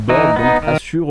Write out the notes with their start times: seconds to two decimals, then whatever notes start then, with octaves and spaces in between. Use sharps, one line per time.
0.09 E3 D#4
0.36 B3 D#4
0.63 D#3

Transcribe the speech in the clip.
board donc assure